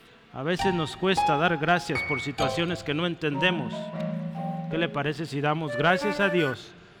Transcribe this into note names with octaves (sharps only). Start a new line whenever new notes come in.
G5 A#5
G#5
C#7
C5 E5 G5
E3 F#3 F#4 C#5 A#5
G#3 A3
D#5 E5 B5
E3 F3 G3 A3 C#5 D#5
E3 F#3 A#3 F5 G5
A3 A#3 G#4 C#5
D5
C#5
D4
D5
F#6